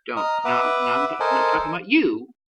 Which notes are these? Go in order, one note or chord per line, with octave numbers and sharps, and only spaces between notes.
D#5 A#5 D#6 F6
B4 E5 F#5 D6
A4 A#4 C5 D#5 G#5 A5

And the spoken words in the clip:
don't. Now, now I'm not talking about you,